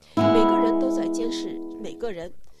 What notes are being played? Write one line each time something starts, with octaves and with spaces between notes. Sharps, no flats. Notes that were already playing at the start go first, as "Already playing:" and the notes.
G#3 B3 E4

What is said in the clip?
每个人都在监视每个人。